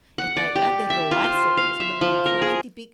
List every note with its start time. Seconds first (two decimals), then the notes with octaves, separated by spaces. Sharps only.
0.18 F#5
0.37 D5
0.56 G4
0.90 E5
1.11 F4
1.24 C5
1.57 F5
1.80 E5
2.01 F3
2.26 A#4
2.42 G#4